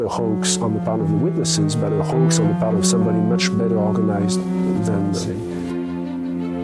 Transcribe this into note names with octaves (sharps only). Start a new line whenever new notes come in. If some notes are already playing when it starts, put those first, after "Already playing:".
F#3
F3
E3
D#3
E3
F3
F#3
F3
F#3
F#3
F#3
F3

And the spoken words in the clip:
a hoax on the part of the witnesses, but a hoax on the part of somebody much better organized than them.